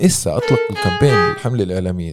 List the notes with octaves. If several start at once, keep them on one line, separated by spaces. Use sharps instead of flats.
B4
A4 A#4
G#4
G4 G#4